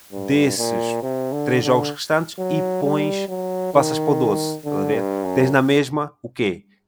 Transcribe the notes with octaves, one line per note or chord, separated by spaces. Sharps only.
G2
A#2
C3
D3
D3
F#3
G3
F#3
D#3
D3
G2
F#2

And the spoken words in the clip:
desses 3 jogos restantes e pões, passas para o 12. Estás a ver? Tens na mesma o quê?